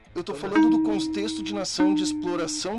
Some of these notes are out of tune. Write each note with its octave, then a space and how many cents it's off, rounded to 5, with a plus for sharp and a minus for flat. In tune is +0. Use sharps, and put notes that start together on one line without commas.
D#4 +30
D#4 -45